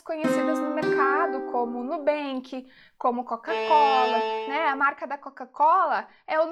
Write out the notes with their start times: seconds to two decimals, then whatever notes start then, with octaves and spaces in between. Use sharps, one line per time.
0.24 C4 D#4
0.82 G4
3.48 A3